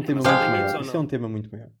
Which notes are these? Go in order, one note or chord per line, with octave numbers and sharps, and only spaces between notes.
F3 G#3 G4 F5